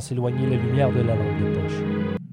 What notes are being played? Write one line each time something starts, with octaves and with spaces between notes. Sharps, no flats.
F#2 D#3 G#3 G#4
F#2 D#3 G#3 B4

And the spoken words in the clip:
s'éloigner la lumière de la lampe de poche.